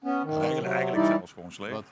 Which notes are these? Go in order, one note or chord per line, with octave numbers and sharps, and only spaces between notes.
B3 C#4
D#3
C3 F#3
E3 G3 D#4 E4 D5